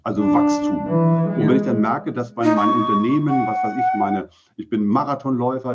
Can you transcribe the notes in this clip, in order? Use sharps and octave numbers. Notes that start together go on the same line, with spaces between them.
D4
E3
G#3
D#4
C#6
F#5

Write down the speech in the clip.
Also Wachstum. Und ja. wenn ich dann merke, dass mein, mein Unternehmen, was weiß ich, meine, ich bin Marathonläufer,